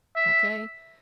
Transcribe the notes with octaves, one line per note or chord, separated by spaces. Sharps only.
E5